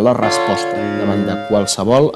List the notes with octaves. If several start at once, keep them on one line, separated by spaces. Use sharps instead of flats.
D3 C#4 F4 C#5
G#2 C#3 F5